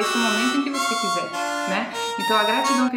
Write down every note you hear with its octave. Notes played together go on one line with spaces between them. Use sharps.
F#4 G4 E6
F5 C#6
D4 F4
A#4
A#5
C#4 C#5 C#6